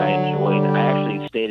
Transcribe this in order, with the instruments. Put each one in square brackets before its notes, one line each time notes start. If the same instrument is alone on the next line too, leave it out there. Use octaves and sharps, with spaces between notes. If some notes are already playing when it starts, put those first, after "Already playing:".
Already playing: [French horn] D3 [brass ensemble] F#3
[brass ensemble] G3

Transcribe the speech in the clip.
I enjoyed. I actually stayed